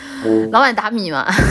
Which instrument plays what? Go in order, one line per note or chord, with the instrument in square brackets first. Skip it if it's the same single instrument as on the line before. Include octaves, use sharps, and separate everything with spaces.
[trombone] A2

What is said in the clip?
老板打米吗？